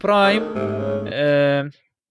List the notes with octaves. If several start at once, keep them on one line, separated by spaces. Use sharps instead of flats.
C#3
D#3 A3
G#2 C3
C3
C#3 C#4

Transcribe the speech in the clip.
Prime آه